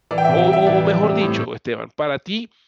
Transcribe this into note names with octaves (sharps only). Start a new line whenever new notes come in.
E3 D5
G5
E5
C3
G5
G3
E5
E3 D5
G3
C3
A2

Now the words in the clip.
o, o- o mejor dicho, Esteban, para ti,